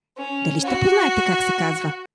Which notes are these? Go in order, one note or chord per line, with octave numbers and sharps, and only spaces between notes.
C#4
F#4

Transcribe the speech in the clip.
Дали ще познаете как се казва?